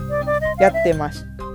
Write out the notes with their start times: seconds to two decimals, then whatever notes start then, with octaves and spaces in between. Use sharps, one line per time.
0.10 D5
0.26 D5
0.41 D#5
0.58 F5
0.74 E5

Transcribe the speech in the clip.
やってまし